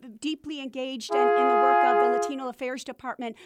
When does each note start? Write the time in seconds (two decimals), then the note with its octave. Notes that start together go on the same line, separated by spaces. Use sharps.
1.12 F4 G#4